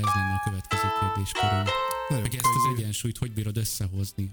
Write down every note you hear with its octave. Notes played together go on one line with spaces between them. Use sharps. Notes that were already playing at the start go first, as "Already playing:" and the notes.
G#5 D6
E4 A4 E6
F#4 A#4 E5 F#5
A4 C5 A#5
C6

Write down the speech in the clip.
Ez lenne a következő kérdésköröm. Nagyon hogy könnyű, ezt az egyensúlyt hogy bírod összehozni?